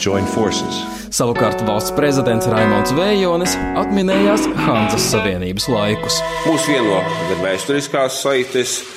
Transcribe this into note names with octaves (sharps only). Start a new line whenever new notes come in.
F#2 G#3 A#3 E4 F#5
F#3 A4
B3 C5
F#2
C#4 D#4 F#4 G4 B4
F2 D#3 B3 D#4 A5
G2 A3 A#4 E5 G#5
A2 C3 F3 F#4
A3 A4 E5
E3 B4 E5 B5 C6 A6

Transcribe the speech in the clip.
Savukārt valsts prezidents Raimons Vējonis atminējās Hanzas Savienības laikus. Mūs vieno gan vēsturiskās saites,